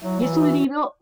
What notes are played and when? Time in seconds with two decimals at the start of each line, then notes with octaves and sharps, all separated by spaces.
0.02 F#3 E4
0.20 E3
0.33 F#4
0.39 E3 E4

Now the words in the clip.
y es un libro